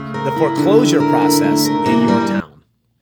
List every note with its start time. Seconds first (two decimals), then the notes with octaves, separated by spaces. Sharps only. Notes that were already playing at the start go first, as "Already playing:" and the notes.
Already playing: C#3 A3
0.14 A#4
0.36 E4
0.57 D3 G4
0.79 E4
1.00 A#4
1.21 D3 E4
1.44 A3
1.65 A#4
1.75 D3
1.86 E3 A#3
2.08 G3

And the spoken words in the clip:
the foreclosure process in your town,